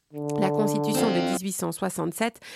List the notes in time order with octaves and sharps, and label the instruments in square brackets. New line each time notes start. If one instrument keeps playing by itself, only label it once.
[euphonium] D3
[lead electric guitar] C4 F4